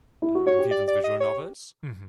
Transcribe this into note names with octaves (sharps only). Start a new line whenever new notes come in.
E4
F#4
F#4 C#5
G4
D5
D5
D#5
C#5